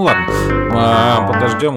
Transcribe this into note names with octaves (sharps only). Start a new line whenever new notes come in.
F#3 F#4
G1
C4
G2
F#3
G2
A3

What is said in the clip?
ладно, а, подождем,